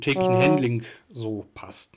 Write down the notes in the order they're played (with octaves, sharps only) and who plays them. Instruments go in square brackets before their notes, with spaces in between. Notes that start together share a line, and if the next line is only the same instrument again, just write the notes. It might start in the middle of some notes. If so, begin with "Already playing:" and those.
[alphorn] F#3